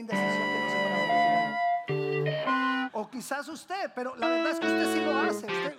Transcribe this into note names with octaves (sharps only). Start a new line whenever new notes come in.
D2 G3 B5
F5
D3 G4
C#2 D#5
C4 B4 C6
E4 E5
A2 E4 F#4
G#3
F3 G4